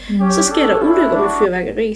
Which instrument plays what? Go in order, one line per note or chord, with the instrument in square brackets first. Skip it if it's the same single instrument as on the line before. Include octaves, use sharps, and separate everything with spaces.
[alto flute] C#4 [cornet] G4
[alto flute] D4
[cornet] A4
[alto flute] C#4
[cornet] E4
[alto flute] D4
[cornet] D4 [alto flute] F#4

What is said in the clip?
mm. så sker der ulykker med fyrværkeri.